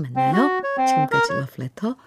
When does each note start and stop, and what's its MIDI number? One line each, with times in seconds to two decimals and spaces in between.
0.16 0.31 60
0.33 0.59 66
0.63 0.77 73
0.78 1.04 60
1.12 1.24 70
1.29 1.39 73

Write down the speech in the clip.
만나요. 지금까지 러브레터